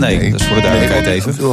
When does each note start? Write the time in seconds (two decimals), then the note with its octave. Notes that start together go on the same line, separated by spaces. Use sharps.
0.13 A1 E3
0.41 C2 F#3 D#4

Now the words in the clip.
Nee, dat is voor de duidelijkheid Nee, even.